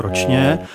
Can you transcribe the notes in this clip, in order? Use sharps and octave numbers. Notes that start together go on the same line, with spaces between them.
F#2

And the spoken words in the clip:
ročně,